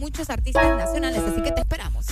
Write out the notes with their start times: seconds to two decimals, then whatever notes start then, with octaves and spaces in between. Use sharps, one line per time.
0.55 E4 C#5 G#5 A#5
1.17 E3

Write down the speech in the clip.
muchos artistas nacionales. Así que te esperamos.